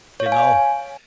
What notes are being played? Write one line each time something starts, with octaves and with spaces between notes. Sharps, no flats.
C#5
F5
G#5